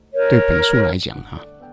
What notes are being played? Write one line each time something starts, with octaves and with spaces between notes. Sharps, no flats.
A#4 C#5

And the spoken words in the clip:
对本书来讲哈，